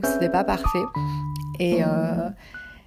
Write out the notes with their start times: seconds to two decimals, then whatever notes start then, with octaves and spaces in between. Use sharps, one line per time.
0.04 C4 C#4 G#4 B4 E5 G6
0.64 A5 D6 D#6
0.95 D#2 D3 B5
1.72 F3 A3 A#3 E4 C#5
2.54 F#6